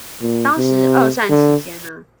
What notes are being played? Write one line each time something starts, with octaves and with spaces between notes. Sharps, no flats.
A#2
C3
D3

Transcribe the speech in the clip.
当时二战期间呢。